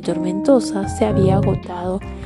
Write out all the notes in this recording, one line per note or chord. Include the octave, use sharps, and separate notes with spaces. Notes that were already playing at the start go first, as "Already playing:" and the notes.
D#4
G5
G#1 C3 C#5